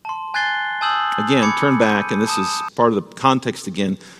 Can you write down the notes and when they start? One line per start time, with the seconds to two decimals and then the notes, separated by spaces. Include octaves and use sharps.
0.05 A5 C6
0.34 G#5 F#6 G#6 A6 C7 G7
0.81 G#5 A5 D#6 E6 G6 F#7
1.42 B5 D6 G#6 C#7
1.81 G6 D#7
2.27 A5 D#6 E7